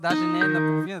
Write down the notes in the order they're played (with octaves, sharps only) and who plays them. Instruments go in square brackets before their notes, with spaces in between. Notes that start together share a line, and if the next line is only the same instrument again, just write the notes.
[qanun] D#4
[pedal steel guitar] D#3 A#4 G6